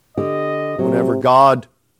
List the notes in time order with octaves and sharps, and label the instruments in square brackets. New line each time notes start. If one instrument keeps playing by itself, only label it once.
[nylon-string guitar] D3 G4 [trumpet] D#5
[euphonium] C3 [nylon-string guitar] F#3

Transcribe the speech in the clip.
whenever God